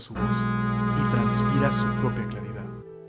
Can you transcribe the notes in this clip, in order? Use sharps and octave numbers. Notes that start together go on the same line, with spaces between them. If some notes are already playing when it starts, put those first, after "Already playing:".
B1 G#3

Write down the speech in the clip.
su voz y transpira su propia claridad,